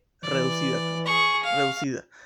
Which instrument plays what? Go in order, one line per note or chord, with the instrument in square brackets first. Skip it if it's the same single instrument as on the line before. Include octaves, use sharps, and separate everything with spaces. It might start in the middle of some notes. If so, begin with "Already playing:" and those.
[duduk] E3 [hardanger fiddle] D5
[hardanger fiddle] G#4 C#6
F5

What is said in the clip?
reducida, cabrón. Reducida.